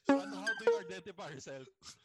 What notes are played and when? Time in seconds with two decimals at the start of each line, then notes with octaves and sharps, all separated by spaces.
0.09 C#4
0.47 G6
0.67 A#4